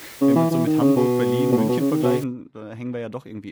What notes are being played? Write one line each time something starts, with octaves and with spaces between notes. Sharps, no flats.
C#3
E3
E3
D#3
C#3
B2
B2
A2
B2
C#3
D#3
B2